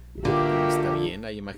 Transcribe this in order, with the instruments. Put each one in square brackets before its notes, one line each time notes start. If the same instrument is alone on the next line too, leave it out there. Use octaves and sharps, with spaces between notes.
[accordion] B2 G4 [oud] D3 [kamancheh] A#3 E5 [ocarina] F4